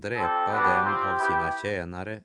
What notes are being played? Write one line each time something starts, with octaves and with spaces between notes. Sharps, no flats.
G3 C4 F4 A4
G3 B3 D4 F#4 G4
C4 F4
B3 E4 G4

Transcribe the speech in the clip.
dräpa dem av sina tjänare